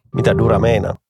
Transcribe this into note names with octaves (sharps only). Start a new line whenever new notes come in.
E2 C#3 E3 G4